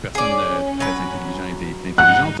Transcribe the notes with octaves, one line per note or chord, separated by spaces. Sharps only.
C#4 G#4 D5
F#3 B4
G#2 G3 D#4 F#5 F#6